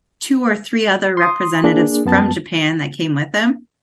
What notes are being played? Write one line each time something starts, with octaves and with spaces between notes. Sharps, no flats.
C6 D#6
A#3 D4 G#4
F#2 B3 A5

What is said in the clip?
two or three other representatives from Japan that came with him,